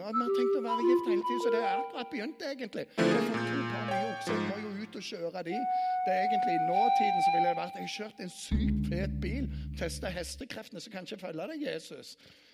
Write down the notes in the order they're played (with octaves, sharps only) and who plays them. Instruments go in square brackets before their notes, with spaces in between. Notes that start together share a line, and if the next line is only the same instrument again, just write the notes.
[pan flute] E6
G4
B5
F4
F4
B5
A#4
G5
[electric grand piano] D3 E3 F3 A3 C4 E4
A#3 G#4
A#2 G6
C#5 G5
G#2 F3
[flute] F#5
[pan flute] G5
[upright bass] C#2 D3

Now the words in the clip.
og Vi har tenkt å være gift hele tiden, så det er akkurat begynt. egentlig. Jeg har fått to par nye okser, jeg må jo ut og kjøre de. Det er egentlig I nåtiden så ville det vært jeg har kjørt en sykt fet bil, testa hestekreftene, så kan jeg ikke følge deg, Jesus.